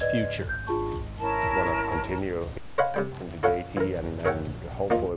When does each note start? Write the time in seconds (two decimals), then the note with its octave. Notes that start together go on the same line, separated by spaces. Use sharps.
0.01 B4 D5 D#5 G#6
0.49 G6
0.67 D4 F4 G#4 A5 C#6
1.19 C#4 E4 A#4 A5
2.78 C5 C#5 D#5 F5 F#5 B5
2.94 C3 G3 G5
3.43 E4 A4 C#5 F5 F#5
3.77 E3 A#4
4.25 G#4 A#4 C#5 E5 F#5 G5
4.90 A#3 D#4 F4 C5 D5